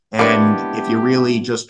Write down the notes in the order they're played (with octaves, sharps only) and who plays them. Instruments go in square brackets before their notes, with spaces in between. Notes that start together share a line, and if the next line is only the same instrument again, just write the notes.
[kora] G#3 B3 D4 [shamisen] A#3 D5 [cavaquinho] E4 A5 [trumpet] G4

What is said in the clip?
And if you really just